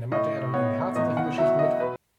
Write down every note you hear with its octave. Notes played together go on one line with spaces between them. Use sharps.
A2 D#5
B3 C#5
E2 D#5
F#5
F#3 E5
D#5
B2 B4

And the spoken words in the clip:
Da meinte er dann irgendwie Harz und solche Geschichten mit